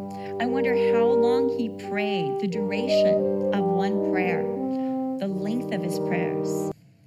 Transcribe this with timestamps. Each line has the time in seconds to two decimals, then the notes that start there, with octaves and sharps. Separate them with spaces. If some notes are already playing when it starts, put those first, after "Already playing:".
Already playing: G2 G3 G4
0.43 A#4
1.81 G4
2.49 G2 G3 A#4
2.85 D#5
3.19 C5
3.53 G4
3.88 D#4
4.22 A#3
4.57 C4
5.24 G2 D#3 G3
5.94 A#4
6.28 A#4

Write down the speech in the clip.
I wonder how long he prayed, the duration of one prayer, the length of his prayers.